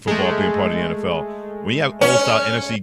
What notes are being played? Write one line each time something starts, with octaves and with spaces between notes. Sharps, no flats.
G#3 A3
C#4